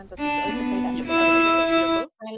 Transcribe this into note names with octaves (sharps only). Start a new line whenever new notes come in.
D4
B3
E4
E4